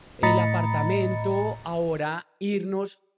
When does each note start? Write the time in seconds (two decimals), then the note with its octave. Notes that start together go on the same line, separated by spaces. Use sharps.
0.23 A2 D#5 A#5 B5 A6 C#7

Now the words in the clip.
el apartamento, ahora irnos